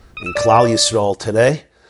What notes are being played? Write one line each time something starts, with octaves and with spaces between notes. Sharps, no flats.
D#6
E6
D5